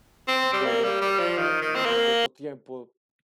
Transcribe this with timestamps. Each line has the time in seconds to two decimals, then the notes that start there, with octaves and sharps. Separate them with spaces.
0.28 C4
0.53 G3
0.65 A#3
0.83 G3
1.01 G3
1.19 F3
1.38 D#3
1.62 D#3
1.75 C4
1.86 A#3